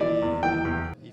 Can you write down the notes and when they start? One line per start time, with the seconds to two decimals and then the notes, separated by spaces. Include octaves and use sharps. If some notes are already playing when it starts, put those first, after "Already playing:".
0.01 E3 D5
0.22 E2
0.43 E3 G5
0.65 E2